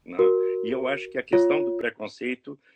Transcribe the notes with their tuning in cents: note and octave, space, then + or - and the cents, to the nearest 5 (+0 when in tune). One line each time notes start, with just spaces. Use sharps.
F#4 +10 A#4 +0
F4 +0 C#5 +0